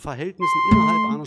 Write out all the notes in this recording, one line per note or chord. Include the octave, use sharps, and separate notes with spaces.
C6
A3